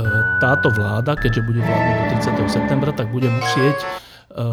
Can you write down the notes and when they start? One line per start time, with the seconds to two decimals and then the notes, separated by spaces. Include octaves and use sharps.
0.05 F#2 F#6
1.17 D1 E6 G#6 A6
1.57 E2 D#3 F#3 A4 E5
1.99 D2 G#2 D4
3.22 C4
3.41 A#2 F#5 C6 G#6
3.58 C#5
3.82 F#3 A4